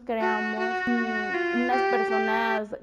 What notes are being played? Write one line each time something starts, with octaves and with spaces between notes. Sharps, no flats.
F#4
F#4
F4
G4
G4